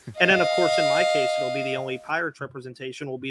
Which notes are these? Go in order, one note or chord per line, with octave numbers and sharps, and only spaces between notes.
D#5 F5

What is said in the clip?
and then, of course, in my case, it'll be the only Pirates representation will be